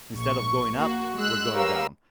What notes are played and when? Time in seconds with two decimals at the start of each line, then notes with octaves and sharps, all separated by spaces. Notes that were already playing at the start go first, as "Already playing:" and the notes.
0.14 A#1 C#6
0.75 A#3 F#4
1.16 G#3 E6 F#6
1.55 G4 A#4 B4 C#5 F5 E6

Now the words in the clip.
Instead of going up, we're going down.